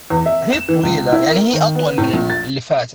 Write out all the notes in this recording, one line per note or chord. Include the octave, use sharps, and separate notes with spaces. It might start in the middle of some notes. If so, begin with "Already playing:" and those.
E2
E5
E7
E3
C#2
E4
A#4
D#3
B3
A2
A#1
A6